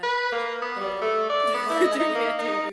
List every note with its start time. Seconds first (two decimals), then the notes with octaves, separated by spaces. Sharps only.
0.03 B4
0.32 A#3
0.62 B3
0.81 G3
1.02 A3
1.30 D5
1.54 B3
1.70 E4
1.84 D#5
2.00 D#4
2.15 A#3
2.39 D#4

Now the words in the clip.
här? Eh, Du vet ju hur det